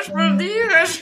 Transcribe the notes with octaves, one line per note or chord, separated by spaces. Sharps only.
G3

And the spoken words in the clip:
Je peux le dire.